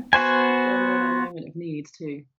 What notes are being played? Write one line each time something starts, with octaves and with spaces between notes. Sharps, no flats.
B3 F#4 C5 G#5